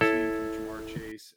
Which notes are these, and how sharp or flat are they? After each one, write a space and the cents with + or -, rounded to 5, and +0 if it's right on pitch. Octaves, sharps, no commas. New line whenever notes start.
E4 +0 A4 +0 C#5 -5